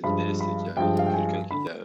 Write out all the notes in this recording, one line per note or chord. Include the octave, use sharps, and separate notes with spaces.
G2 F3 G#3 B5
B5
G2 F3 G#3 G5
F5
G5
G#5
D3 B5